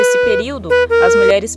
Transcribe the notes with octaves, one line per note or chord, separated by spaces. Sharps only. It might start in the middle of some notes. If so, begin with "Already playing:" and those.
Already playing: B4
B4
A#4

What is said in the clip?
esse período, as mulheres